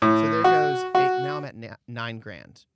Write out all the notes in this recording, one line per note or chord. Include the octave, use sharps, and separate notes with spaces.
A2
F#4
F#4